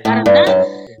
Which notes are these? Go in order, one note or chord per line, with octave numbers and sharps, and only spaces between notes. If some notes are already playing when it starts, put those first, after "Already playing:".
A2
G2
F#2